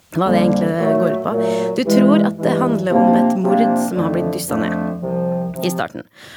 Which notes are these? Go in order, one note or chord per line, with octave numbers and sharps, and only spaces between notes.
F2 D3 G3 A#3
A#2 F#3 A3
A#2 F#3 A3
G2 E3 G#3
G2 E3 G#3
C3 F3 A#3 D4
C3 F3 A#3 D4
F2 D3 F3 A3
F2 D3 F3 A3
C2 C3 F3
C3 F3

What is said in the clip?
hva det egentlig går ut på. Du tror at det handler om et mord som har blitt dyssa ned i starten.